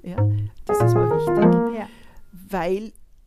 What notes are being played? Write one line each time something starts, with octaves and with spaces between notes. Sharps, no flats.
G#2
G#4
A#2 F4
G#4
D#3 A#4
F4
G#3
F3 A#3